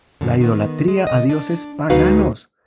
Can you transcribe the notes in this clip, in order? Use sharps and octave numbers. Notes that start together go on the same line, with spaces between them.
F#2 D3
D#3 B3
G#3
D3 D#5
D4
D2 F#3 D#4 F#4 B4 F5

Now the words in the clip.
la idolatría a dioses paganos,